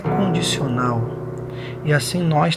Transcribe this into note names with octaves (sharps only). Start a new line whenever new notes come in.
D#1 B1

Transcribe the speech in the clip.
condicional. E assim nós